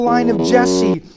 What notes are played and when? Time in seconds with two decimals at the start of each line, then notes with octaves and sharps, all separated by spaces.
0.05 E2
0.39 E2
0.47 F#2